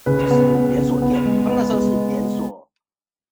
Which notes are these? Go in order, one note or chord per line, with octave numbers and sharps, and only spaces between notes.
C#3 B4
B3
B3
C#3
B3
G#3
B3
G#3